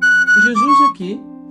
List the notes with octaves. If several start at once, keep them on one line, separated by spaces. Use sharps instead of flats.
F#6
F#6
D6
C#6